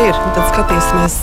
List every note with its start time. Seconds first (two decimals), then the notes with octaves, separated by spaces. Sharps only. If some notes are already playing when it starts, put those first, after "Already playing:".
Already playing: A3 D4 F4
0.37 D6
0.52 E6
0.67 A3 C4 E4 E6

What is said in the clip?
ir. Un tad skatīsimies,